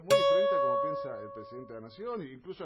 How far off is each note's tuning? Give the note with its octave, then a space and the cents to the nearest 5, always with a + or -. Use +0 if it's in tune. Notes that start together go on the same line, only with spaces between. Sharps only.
C#5 +10